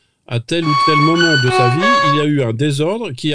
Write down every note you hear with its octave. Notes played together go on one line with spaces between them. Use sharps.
C#6
F#6
F#4
C#5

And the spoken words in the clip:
à tel ou tel moment de sa vie, il y a eu un désordre qui